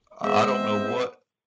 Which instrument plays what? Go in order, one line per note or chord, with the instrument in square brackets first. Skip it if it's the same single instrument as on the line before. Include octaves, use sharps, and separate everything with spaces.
[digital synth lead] G#3 [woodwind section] B3 C5 D#5 [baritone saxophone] C4 [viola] E5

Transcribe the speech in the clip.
I don't know what